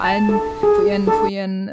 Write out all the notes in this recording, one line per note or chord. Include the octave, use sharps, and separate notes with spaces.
A5
A4
G#4
A4